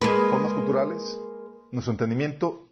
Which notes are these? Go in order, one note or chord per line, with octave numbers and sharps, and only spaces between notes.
G#3 A#3 B4